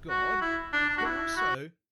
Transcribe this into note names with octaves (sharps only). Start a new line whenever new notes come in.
F#4
E4
D4
D4
F#4
E4
F#4